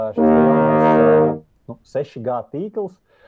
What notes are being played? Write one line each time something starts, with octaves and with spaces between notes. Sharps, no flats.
D#2 D#3 A#3